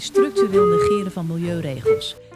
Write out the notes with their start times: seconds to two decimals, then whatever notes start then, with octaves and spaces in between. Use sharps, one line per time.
0.15 G4
0.36 G4
0.53 G4
0.58 G#4
1.85 A4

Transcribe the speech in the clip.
structureel negeren van milieuregels,